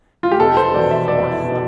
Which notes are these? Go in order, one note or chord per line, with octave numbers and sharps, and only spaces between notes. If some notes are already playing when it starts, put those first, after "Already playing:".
F4
G4
F1 A4
C5
E2 B2 D5
E5
F1 D5
E4
B2